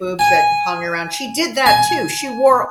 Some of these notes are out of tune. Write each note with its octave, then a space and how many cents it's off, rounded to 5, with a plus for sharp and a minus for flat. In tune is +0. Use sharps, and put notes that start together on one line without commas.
G#5 -10
G#5 +15